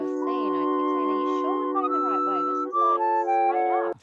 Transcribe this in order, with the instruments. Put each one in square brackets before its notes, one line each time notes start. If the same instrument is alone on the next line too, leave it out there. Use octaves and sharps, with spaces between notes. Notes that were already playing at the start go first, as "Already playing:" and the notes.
Already playing: [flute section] D4 F#4 B4
B5
C6
D6
D#6
E6
F4 A4 C#5 D6
A5
G5
F#5